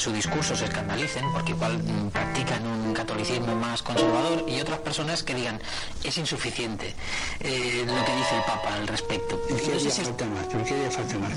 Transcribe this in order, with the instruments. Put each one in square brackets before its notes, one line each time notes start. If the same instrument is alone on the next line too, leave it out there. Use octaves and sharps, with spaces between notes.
[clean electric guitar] E2 G3
C5
E3 B5
C2 F#2 E3 G3 A3
[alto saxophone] A#3 [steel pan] E4
[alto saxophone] F3
[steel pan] F4 C5
[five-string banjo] D#3 E4 A#4 D5
[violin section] C#5 D5 E5 G#5 A#5 B5
[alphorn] A#4
B2
F#4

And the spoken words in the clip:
su discurso se escandalicen, porque igual mm, practican un catolicismo más conservador, y otras personas que digan, es insuficiente eh, lo que dice el Papa al respecto. ¿Y qué haría falta más? ¿Pero qué haría falta más?